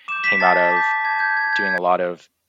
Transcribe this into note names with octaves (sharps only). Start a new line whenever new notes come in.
D6 G6 E7
B6
A5 A6
D6 G6
A5 G#6
G6
D6 G6 G#6
G#6